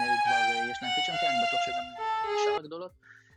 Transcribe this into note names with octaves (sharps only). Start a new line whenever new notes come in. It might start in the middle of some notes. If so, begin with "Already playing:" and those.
Already playing: G#5
G5
F#5
F5
A4
G#4